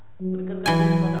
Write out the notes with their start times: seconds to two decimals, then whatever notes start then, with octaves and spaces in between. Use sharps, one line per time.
0.21 F#3
0.66 E3 G#5